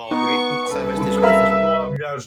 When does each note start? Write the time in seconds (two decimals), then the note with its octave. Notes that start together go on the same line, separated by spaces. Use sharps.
0.11 B3 D#4 C#6
0.71 C2 C#3 A#3 A4 B4
1.23 A#4 E5 F5 B5